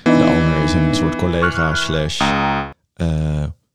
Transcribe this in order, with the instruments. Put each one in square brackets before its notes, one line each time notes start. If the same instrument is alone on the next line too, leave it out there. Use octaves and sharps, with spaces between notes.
[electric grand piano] E3 [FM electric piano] B3 D4 D#4
[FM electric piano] C#6 F6 F#6
[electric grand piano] C#2 [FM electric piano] G5 A#5 D#6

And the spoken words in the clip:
De ander is een soort collega slash eh,